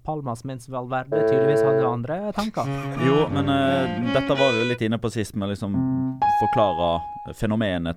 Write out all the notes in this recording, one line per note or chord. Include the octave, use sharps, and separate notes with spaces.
A2
C#3
E3
G2
F3
C#4
B4
C3
G#5